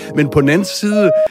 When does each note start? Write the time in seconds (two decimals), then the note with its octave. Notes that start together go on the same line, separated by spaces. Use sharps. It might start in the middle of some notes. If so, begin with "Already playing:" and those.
Already playing: F2 D#3 G#3
0.36 C#5
0.92 D#5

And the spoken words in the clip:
Men på den anden side